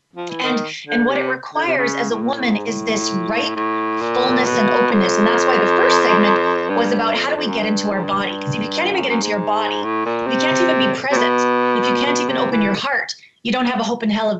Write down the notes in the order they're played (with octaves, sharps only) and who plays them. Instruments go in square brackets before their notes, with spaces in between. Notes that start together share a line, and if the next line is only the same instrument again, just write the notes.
[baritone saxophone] F3
E3
D#3
D3
C3
D3
C3
C#3
A2
A#2
A2
G#2
A2
A2
A#2
B2
F2
G2
F2
F2
F2
F#2
G2
G#2
G2
F#2
F#2
G#2
A2
A#2
C3
C3
B2
B2
C3
E3